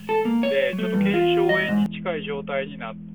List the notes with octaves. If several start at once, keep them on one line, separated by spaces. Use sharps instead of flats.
A4
A#3
C#5
A3
G2
F4
D#5
G#2